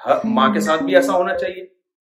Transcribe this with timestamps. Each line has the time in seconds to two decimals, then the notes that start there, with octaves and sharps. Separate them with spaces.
0.24 A3
0.48 G#3
0.66 A#6
0.80 C#4
1.15 F5
1.35 C5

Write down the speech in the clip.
ماں کے ساتھ بھی ایسا ہونا چاہیے